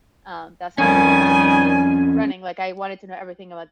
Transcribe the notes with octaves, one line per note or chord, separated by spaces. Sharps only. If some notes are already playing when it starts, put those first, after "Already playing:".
F2 D#3 G3 C#4 G#5